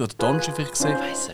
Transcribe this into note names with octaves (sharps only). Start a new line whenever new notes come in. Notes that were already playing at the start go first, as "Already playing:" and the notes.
F4 G#4 B4
C#4 D#4 F4 C5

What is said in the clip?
oder Donnerstag vielleicht gesehen. Ich weiß ja